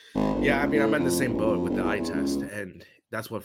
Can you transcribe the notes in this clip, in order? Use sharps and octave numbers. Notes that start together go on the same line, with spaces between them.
G#1
G1
C#2
A2
F2
G1
A#1
F2
G1
E2
E2
C#2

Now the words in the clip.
Yeah, I mean, I'm in the same boat with the eye test, and that's what